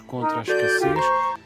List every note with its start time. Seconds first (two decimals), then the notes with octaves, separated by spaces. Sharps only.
0.20 D#4 A#4
0.48 F#4 A4 D5 G6
0.80 F4 G4
0.96 C5 A#5 C#6 G6